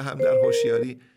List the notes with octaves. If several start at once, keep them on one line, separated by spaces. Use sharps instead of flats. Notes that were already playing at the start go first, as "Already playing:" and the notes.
C5
A#4